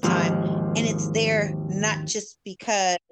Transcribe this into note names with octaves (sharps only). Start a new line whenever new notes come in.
D#2 G#2 F3